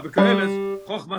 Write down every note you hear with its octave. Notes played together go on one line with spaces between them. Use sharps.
G3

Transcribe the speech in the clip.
בקהלת, חוכמה